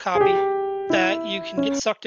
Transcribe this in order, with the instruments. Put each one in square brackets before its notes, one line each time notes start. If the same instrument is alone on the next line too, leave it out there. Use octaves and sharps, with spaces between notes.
[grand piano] G#4
G4
E4
C#4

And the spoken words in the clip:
copy that you can get sucked